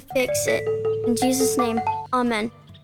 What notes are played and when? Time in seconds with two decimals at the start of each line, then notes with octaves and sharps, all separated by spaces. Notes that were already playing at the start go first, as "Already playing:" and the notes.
0.10 F#5
0.20 C#7
0.28 D5
0.48 A4 B6
0.67 A4
0.85 A4
1.04 A4
1.22 F#5
1.40 A4
1.59 F#5 D6
1.77 F#5
1.87 A5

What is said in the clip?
fix it. In Jesus' name, Amen.